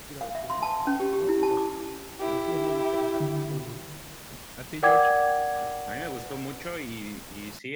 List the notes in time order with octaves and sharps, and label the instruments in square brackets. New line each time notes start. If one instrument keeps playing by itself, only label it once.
[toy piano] F5
E5
C6
A5
C#4
G4
G4
E4
A5
D6
[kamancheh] E4 G4
[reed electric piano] D3
[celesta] A#4 D5 F#5 G5 D6 G#6